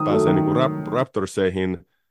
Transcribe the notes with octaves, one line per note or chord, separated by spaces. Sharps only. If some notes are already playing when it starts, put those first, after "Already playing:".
Already playing: D#3 D#6
F#3 A3
D#3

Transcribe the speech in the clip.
pääsee niin kuin Rap- Raptorseihin